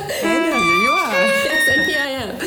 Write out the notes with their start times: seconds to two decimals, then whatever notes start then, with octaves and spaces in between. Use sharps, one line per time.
0.23 E4
0.53 D6
1.11 C#5
1.52 A#6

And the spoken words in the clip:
And here you are. yes, and here I am.